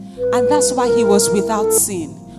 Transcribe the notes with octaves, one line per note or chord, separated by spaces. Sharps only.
B4
B4
A#4
A4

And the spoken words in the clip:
And that's why he was without sin.